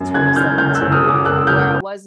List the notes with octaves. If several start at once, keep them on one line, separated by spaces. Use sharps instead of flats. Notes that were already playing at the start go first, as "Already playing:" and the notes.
Already playing: F#2
F#1 F#6 G#6
D#3 F6 G6
F#1 F6 G6
E6 F#6
F#1
D#6 F6
F#1
D6 E6
F#1 E6 F#6
F#1 F6 G6